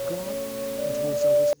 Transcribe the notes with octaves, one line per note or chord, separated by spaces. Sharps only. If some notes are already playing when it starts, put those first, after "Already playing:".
Already playing: C#5
B2 A3 C#4
D5
D5